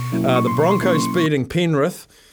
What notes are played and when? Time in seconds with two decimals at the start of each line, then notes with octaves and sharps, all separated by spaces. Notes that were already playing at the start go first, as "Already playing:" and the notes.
Already playing: B2 C#6
0.12 F#3 A#3 C#4 E4
0.35 C#6
0.47 B2 C6
0.71 C6
0.82 F#3 A#3 C#4 E4
0.94 C#6